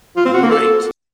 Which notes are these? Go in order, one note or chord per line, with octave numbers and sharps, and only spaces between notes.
F4
C4
F#4
A#3
A4